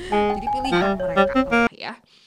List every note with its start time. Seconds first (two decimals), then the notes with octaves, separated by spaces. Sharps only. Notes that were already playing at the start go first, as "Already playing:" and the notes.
0.12 G#3 G#5
0.30 G5
0.47 G#5
0.64 G5
0.72 F3
0.82 G3 E5
1.00 C#5
1.17 G3 C#5
1.35 C4
1.52 A#3